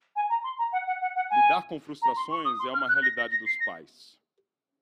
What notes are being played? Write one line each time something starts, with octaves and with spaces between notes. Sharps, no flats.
G#5
A#5
C6
A#5
F#5
F#5
F#5
F#5
G#5
A#5
C6
C#6
D#6
C6
F6
F#6
A#6
A#6
A#6
C7
A#6